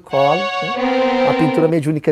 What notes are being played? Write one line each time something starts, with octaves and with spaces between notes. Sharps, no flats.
C#5 F#5
B3 C4 A#4